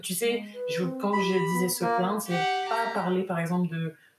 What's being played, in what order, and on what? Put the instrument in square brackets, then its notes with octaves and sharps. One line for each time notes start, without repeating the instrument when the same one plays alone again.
[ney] G#3
B4
C4
[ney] G4 [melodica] B5
[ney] B3
[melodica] A#3 [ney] F4
[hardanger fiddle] G4 F#5
G4 A#5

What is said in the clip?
Tu sais, je, quand je disais se plaindre, c'est pas parler, par exemple, de